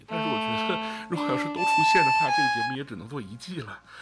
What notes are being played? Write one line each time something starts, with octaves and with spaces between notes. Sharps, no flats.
A3
D4
A5
G#5